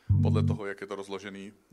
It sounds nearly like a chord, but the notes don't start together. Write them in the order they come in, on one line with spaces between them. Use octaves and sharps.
G2 D3 A#3